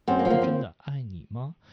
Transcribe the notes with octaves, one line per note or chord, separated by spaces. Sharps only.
F#2 C4
A#3
F3
A#3
C4